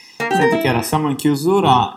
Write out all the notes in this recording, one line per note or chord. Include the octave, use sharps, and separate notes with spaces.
A#3
G4
A#4
E4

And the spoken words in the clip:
Senti Chiara, siamo in chiusura.